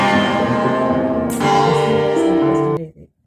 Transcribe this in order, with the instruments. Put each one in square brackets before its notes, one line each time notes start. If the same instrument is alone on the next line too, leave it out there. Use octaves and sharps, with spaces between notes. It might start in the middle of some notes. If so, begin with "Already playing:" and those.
Already playing: [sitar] F2 F3 [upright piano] C3
[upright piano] E2
A#3
C3
E2
A#3
[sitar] G2 G3 [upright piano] D3
[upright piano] A#4
A#4
E4
D3